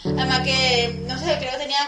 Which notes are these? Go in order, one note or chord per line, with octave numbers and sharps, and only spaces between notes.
E2 D3 F#3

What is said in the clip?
Además que, no sé, creo que tenían